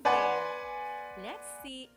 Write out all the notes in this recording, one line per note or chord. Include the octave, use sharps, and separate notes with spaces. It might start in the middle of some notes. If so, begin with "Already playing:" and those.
B4 D5 F#5 G#5 C6